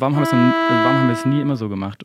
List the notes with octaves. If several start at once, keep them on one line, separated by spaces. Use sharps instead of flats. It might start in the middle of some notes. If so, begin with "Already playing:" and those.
E4